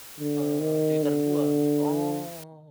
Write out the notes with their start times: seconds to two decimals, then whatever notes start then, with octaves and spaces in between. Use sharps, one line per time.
0.20 D3
0.61 D#3
1.03 D3